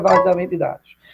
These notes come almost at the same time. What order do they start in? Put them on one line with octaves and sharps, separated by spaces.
D6 A5 B5 C#5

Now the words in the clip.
vazamento de dados?